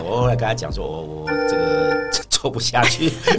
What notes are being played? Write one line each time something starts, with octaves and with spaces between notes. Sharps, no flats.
D4 A#4 B4 G5 A6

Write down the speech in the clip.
我后来跟他讲说，我我这个做不下去，